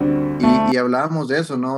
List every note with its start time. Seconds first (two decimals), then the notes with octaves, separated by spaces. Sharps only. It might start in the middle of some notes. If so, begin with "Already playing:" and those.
Already playing: D2 D3 G3 C4 F#4
0.43 A3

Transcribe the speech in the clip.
y, hablábamos de eso, ¿no?